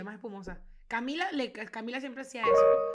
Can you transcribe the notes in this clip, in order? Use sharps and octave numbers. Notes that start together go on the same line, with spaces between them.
A#4 C#5 D#5 C#6 D#6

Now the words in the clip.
más espumosa. Camila, le- Camila siempre hacía eso.